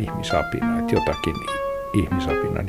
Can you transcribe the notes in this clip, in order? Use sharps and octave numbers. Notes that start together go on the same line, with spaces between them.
E3
F5
A#3
A5
D6
D6
C#5
C4
G#4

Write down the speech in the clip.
ihmisapina, että jotakin ihmisapinan